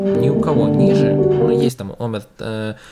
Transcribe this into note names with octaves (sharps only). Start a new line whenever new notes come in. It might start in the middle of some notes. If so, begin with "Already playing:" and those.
Already playing: G3
D#3
A3
D3
G3
D3
F#4
A#3